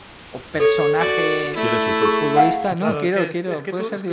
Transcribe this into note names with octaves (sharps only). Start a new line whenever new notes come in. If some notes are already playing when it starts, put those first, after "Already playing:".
A4 C#5
F#4 D5
A3 E4
G#4 C#6
F5 F#5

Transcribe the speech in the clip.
¿O personaje Quiere sufrir. futbolista? No, Claro, es quiero, que es- quiero, es que puede tú- ser es que- es